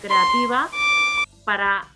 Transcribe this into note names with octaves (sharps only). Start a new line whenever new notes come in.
C6
D6